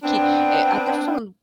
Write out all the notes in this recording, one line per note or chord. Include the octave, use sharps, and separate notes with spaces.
B3 C4 D4